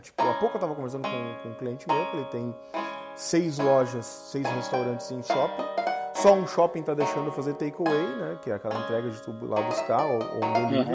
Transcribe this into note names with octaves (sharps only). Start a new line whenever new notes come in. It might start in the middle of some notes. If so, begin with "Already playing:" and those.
E3 G#3 C#4 A#5
G#3 C#4
G#3 C#4 A#5
E3 G#3 C#4
E3 G#3 C#4
D#3 G3 C#4 G#5
G5
D#3 G3 F5
D#5
F5
F#5
D#3 F#3 A3
D#3 F#3 A3
G#3 C#4 G#5
G#3 C#4
D#3 F#3
D#5
E5
D5
D#5
D#3 F#3
F5